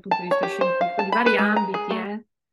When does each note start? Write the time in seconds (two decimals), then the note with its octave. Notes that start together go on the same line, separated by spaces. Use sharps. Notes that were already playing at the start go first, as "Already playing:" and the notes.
0.11 A5
0.31 C#5
0.43 G4
0.61 C5
0.81 F5
0.99 A5
1.12 B5
1.26 B4
1.39 G#3
1.56 A#5
1.74 G#4
1.91 A3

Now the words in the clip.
punto di vista scientifico di vari ambiti, eh?